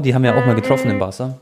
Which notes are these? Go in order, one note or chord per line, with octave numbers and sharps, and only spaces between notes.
B3
C4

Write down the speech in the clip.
Die haben wir auch mal getroffen in Barca.